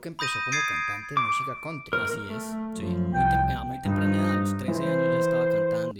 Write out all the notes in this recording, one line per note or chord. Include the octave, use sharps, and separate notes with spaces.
B5 D#6 G6 A#6 D#7
D#6 G#6 A6 C7 D7
D6
A#4
A3
F#2 F3
C2 G5
G2 F3 D#4
E3 C5